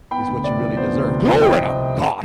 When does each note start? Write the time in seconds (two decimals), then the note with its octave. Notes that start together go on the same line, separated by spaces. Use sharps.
0.11 B3 G5 B5
0.28 D2
0.44 C3 D5
0.60 F3
0.77 B3 C5
0.93 D2
1.10 C3
1.26 F3
1.42 C4 D#5 G5
1.59 C2
1.75 C3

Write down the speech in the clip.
is what you really deserve. Glory to God.